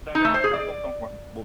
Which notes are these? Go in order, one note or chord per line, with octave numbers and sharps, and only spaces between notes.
D#4
A3
C5
G#4
D5